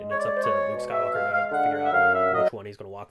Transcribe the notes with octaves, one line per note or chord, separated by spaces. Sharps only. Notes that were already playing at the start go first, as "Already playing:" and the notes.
Already playing: G#3
C#5
D5
G#3
C5
C#5
B2
E5
G#3 F5
F5
F5
D3 F#5
F#5
E5
F#2 F5
E5
F#3 D#5